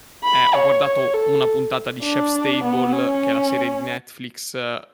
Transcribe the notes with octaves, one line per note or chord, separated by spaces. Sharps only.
B5
C#5
C#5
A4
D4
B3
C#4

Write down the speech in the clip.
Eh, ho guardato una puntata di Chef Stable, che è la serie di Netflix uh,